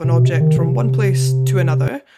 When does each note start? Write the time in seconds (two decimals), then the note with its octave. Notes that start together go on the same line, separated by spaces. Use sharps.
0.04 C3
0.09 B2
0.25 C3
0.41 D#3
0.56 C3